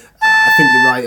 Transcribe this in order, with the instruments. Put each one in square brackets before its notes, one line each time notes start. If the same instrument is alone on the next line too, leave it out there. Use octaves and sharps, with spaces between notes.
[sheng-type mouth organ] A5